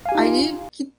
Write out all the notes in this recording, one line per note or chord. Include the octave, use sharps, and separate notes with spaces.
D#4 F4 G4 F5 G#5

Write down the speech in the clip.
aí que,